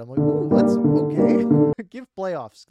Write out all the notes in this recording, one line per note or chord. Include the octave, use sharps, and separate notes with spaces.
D3
G3 A#3
D3
G3 A#3
D3